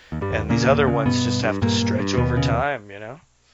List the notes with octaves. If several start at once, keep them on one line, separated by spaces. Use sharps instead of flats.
D#2
G2 G3
D#2
A#2 C#3 A#3
D#2
C#3
G2 B2 B3
G2
G2
G2 A#2 A#3
G2
G2
D#2 B2 B3
C#3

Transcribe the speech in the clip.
and these other ones just have to stretch over time, you know.